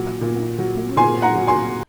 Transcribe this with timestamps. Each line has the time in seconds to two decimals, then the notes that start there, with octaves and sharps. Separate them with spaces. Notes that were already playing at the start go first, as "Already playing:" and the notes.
Already playing: A#2 F#3
0.21 A#2
0.58 F#3
0.96 A#2 G#5 C6
1.22 F#5 A#5
1.35 F#3
1.47 G#5 C6